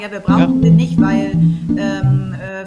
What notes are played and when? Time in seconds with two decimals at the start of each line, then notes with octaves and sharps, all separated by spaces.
0.28 F3 C4
0.62 E3
0.98 A#3 D4
1.33 E3
1.69 A#3 D4
2.03 C3